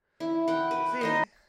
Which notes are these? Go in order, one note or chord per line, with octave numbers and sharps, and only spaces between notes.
E4
F#5 G5
B4
D#4 C5 D#5